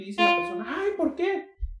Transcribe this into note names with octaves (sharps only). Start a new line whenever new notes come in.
F4